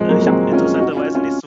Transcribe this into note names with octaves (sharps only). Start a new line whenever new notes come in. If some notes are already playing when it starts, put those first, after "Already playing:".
Already playing: F3 G#3
F#3 A#3
A#3
G#3 C4
C#4 F4
D#4 F#4
C#4 F4
C#4 F4